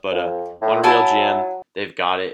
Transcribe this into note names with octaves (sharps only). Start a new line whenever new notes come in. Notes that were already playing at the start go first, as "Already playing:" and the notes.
F2
A2
F#3 E4 G#5 A5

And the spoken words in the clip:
But uh, on Real GM, they've got it.